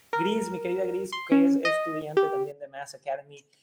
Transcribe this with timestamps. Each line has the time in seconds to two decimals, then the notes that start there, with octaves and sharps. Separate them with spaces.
0.13 A#4
1.12 C6
1.32 C#4
1.65 D#5
2.17 G4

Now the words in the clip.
Gris, mi querida Gris, que es estudiante también de Mass Academy.